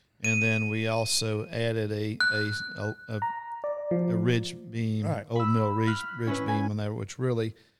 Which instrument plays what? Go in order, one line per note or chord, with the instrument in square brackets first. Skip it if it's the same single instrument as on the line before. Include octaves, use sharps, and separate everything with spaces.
[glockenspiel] D#7
F#6
[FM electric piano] A#5
D5
F3
[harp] B5 E6
F6 F#6 B6
C#4 E4 B4
G#5